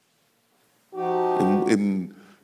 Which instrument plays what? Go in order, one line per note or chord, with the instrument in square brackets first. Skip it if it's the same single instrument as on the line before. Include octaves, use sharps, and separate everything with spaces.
[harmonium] F3 D#4 G4 [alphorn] F#4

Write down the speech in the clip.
And, and